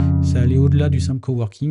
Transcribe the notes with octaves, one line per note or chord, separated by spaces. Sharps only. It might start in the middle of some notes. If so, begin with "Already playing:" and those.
Already playing: F2 C#3